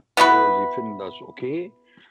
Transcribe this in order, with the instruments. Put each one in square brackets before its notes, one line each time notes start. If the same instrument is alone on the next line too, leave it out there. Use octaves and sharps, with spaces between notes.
[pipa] B3 E4 F#4 B4